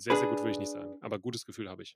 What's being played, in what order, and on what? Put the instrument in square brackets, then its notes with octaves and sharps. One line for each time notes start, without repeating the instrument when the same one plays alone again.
[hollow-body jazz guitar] D4 G#4 B4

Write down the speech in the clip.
Sehr, sehr gut würde ich nicht sagen. Aber gutes Gefühl habe ich.